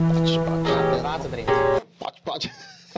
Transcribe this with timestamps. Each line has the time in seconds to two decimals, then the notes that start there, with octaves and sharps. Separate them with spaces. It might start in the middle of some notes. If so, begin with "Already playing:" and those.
Already playing: E3
0.65 A#2 G#3 C#4 G4
1.47 A#2 G#3 C#4 G4